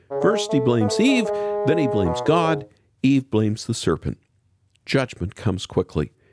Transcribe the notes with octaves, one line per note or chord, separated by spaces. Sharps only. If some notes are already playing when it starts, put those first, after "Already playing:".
C#3
D3
G#3
A3
B3
A3
G#3
A3
G#3
B2
A2
G#2